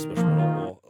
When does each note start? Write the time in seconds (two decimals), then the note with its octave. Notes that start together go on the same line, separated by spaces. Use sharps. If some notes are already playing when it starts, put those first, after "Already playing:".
Already playing: D#3 A#4
0.17 F3 A#3
0.28 D#3
0.39 F4